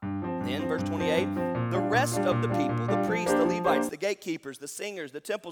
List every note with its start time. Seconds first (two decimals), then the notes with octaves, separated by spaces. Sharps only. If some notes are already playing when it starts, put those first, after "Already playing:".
0.02 G2
0.22 F3 C4
0.41 G2
0.59 F3 C4
0.78 G2
0.98 F3 C4
1.17 G2
1.36 F3 C4
1.55 A#2
1.74 G3 D4 F4
1.92 A#2
2.12 G3 D4 F4
2.31 A#2
2.50 G3 D4 F4
2.69 A#2
2.88 G3 D4 F4
3.07 F3
3.26 A#3 D4 G4 C5
3.45 F3
3.64 A#3 D4 G4 C5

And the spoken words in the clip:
Then, verse 28 the rest of the people, the priests, the Levites, the gatekeepers, the singers, the temple